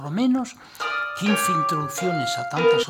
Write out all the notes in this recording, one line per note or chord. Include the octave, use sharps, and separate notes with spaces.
D5 D#6 F6
G4 C#5 D6
F5
B3 A#4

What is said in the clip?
lo menos 15 introducciones a tantas